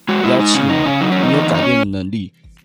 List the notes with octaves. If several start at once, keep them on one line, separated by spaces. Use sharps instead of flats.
G#3 F#4
G#3 E4
G#3 D#4
C#3 C#4
C#3 D#4
C#3 C#4
F#3 D#4
E2 C#4
D#4
E2
E2
D#4
C#4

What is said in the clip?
不要气馁，你有改变的能力。